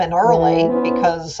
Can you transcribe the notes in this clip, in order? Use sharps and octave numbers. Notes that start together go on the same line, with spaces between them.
E3
B3 C#4 E4 B4 C5